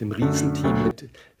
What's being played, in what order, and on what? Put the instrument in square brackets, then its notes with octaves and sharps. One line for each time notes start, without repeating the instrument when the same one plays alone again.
[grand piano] F#2 D3 A3
D2 D3 F#3